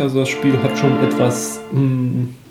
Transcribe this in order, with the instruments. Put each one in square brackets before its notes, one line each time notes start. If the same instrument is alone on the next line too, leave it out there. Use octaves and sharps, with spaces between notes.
[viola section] D3 A3 D4 F4 F5